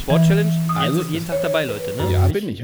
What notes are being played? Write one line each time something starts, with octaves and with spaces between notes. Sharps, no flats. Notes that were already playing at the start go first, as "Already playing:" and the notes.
E3
D#6
C#5
B4
F#2